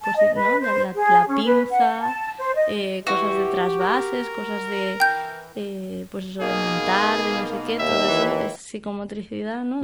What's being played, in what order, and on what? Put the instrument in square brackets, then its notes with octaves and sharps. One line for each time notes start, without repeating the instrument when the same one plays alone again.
[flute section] A5
D#5
B4
C5
G#4
C#4
B4
F#5
A5
C5
D#5
[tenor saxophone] E3 [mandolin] F#4 [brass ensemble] G4
[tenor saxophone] A#4
[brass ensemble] E3 [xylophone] G5 G6
[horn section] B2 A#3 D#4 [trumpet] G#4
[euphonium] D#2 [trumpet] E5
[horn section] E3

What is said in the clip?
¿no? la, la pinza, eh, cosas de trasvases, cosas de, eh, pues eso, de montar, de no sé qué, todo eso es psicomotricidad, ¿no?